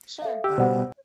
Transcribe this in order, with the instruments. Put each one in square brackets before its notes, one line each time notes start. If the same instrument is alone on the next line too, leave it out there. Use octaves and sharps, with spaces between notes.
[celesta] A4 E5 F5
[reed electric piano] G4 [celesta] E6
[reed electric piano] B2 G3 B3 [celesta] C5 D5 F#5